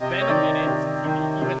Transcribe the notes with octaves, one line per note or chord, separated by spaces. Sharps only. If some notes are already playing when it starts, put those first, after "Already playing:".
Already playing: C3 D#5
C#5
D#3 D5
C3
D#3
C3